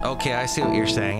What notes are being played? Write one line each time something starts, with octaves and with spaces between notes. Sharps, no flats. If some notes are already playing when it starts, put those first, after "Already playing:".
Already playing: A#1 E3 G#5
A5
A5
B1 A2 E3 A5